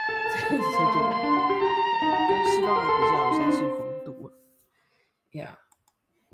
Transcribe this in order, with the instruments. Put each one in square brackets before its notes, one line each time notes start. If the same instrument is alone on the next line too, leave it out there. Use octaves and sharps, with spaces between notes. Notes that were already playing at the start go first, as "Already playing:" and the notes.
Already playing: [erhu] A5
[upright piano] A4
A#4
A4
[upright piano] C4 [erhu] C6
[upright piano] A#3
A3
A#3
[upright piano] A#3 [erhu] C6
[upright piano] D4
F#4
G4
[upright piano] G4 [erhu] A#5
[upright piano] D#4
F#4
G4
G4
[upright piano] F#4 [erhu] C6
[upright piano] A#4
A4
A4
F#4
D#4
D4
C4